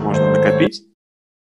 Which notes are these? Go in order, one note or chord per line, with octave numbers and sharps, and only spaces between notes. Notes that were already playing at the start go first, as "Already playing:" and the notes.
Already playing: G#2 D#3 F#3 A3
C5
C#5